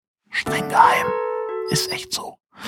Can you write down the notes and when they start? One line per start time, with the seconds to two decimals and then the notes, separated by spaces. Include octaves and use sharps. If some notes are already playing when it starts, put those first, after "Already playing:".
0.46 D3 A3 G5
0.83 B4 A#5 C6 C#6 G#6
1.03 A4 B4 A#5
1.49 F#4